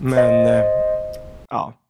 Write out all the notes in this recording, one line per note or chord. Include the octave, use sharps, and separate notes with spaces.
C5 D#5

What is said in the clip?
Men eh, ja,